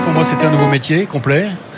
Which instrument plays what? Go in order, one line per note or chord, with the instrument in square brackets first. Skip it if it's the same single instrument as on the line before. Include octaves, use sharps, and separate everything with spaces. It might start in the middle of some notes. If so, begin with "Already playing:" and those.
Already playing: [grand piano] G#2 F#3 B3 C#4
B3
D#4
G#4